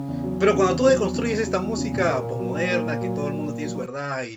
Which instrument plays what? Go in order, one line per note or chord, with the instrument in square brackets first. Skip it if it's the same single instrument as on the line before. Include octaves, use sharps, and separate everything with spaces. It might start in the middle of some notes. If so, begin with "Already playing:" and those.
Already playing: [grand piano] C#3
E2
F#3
E2
C#3
E2
F#3
E2
C#3
E2
F#3
E2
C#3
A#2
A#3
A#2
F#3
A#2
A#3
A#2
F#3
A#2
A#3
A#2
F#3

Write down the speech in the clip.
Pero cuando tú deconstruyes esta música posmoderna, que todo el mundo tiene su verdad y